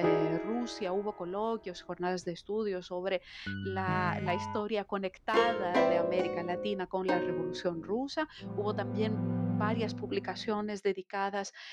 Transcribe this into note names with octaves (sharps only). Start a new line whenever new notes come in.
D#4 E4 F#4 G#4 D5
G2 F#6
D#3 G#3
A5 B5
A#1 G#2 F4 A4 A#4 C5
C4 E4 B4 D5 E5
F#4
G1 B2 D#4 F#4 C5 C#5
F#1
A2 F3 G3 B3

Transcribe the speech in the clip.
Rusia hubo coloquios, jornadas de estudio sobre la, historia conectada de América Latina con la Revolución Rusa. Hubo también varias publicaciones dedicadas